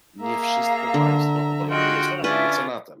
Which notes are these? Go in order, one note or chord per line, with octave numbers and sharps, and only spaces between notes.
A#3 G#4 E5 F5 A#5
D3
F4 F#4 G#4 D#5 G5 F#6
C#4 D4 F4 B4 D5 E5